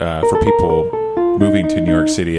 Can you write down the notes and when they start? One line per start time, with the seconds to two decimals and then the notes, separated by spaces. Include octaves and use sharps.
0.23 A#4
0.35 A4
0.47 A#4
0.70 A#4
0.93 A4
1.17 F4
1.41 D#4
1.64 D#4
1.88 D#4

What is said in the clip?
uh, for people moving to New York City,